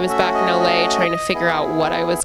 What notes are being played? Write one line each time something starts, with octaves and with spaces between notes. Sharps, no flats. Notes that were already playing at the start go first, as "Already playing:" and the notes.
Already playing: A3 C#4 F#4
E5
D#5
D#5
B3 E4 G#4